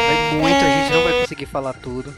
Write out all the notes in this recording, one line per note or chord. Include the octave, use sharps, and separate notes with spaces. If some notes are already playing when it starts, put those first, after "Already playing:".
Already playing: A#3
C#4
B3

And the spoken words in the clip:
Mas muito, a gente não vai conseguir falar tudo.